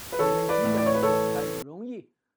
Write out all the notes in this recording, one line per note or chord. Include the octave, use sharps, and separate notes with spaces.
B4
E3 A4 C#5
B4 D5
A2
D5
C#5
B4
E3 A4 C#5